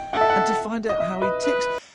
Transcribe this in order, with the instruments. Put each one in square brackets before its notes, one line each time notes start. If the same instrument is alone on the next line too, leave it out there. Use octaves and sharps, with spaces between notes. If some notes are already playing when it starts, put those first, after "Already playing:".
Already playing: [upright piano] G5
[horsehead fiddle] A4 [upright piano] F#5
[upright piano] E5
F#5
D#5
E5
B4
[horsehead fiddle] B4